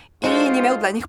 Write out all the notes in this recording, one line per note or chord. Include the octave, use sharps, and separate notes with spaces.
G#3 D#4 F4 F#4 A4 C5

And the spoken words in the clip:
i nie miał dla nich